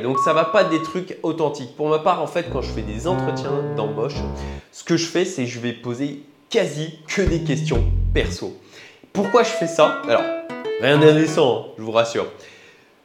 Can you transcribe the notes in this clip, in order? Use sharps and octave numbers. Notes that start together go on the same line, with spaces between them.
C#6
B1
C3
D3
C#2
D#3
F1
F2
A#4
E5
C#4
D4
E4
B3
A4
C#3
A3
F#3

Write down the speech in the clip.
Donc ça va pas être des trucs authentiques. Pour ma part, en fait, quand je fais des entretiens d'embauche, ce que je fais, c'est je vais poser quasi que des questions perso. Pourquoi je fais ça? Alors, rien d'indécent, hein, je vous rassure.